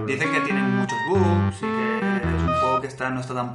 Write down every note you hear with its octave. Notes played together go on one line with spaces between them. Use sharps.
C#4
G3
A#5
G2
A3
G3
E2
D#5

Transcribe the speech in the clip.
Bros. dicen que tienen muchos bugs y que es un juego que está, no está tan